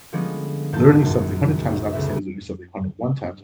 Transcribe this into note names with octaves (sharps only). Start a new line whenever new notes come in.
D3 F3 G3 G#3 B3 C#4
E2 G#2 F3 D#4 A5 G6
A#1 F#2
C#2 F#2
D2 C#3 C4 B4 E5